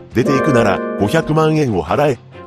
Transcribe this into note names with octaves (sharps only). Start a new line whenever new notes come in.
G#3 A#3 F4 F#4 C5 D5